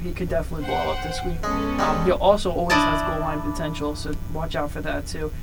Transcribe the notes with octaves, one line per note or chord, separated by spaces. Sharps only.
C5 F#5 G5
G#3 B3 C#4 A4
G3 G#3
D4 E4 D5 D#5 A5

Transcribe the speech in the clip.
He could definitely blow up this week. Um, he also always has goal line potential, so watch out for that too.